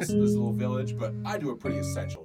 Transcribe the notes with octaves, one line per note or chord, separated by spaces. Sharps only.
E2 A#2 G#3
F#2 C#3 D5 C#7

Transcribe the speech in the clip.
this little village, but I do a pretty essential